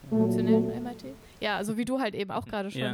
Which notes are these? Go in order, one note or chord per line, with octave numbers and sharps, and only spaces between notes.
A#2 F#3 A3
A3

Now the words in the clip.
ja. Funktionellen MRT? Ja, also wie du halt eben auch gerade schon Ja.